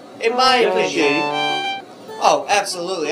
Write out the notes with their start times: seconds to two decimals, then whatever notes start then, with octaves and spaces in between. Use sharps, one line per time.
0.29 B3
0.65 F#3
0.99 D3 A5
1.32 G5